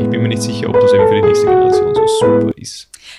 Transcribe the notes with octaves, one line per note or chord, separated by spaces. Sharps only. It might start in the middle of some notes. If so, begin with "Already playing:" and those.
Already playing: A2 G#3 B3
B4
A4
G#4
F#4
G#4
A4
A2 G#3 B3 B4